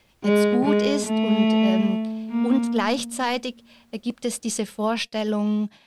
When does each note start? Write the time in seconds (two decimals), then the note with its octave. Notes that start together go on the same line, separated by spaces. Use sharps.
0.24 G#3
0.65 G#3
1.06 A3
2.30 A#3